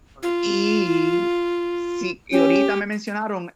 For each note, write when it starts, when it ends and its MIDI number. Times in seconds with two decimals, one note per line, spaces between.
0.23 2.10 65
2.33 2.66 61
2.33 2.79 67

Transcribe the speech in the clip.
y, sí, y ahorita me mencionaron